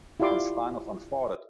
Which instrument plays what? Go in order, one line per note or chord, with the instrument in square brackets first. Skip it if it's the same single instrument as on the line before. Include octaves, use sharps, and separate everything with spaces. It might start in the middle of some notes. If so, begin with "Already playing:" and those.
[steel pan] E4 F4 G4 D5 C6 D6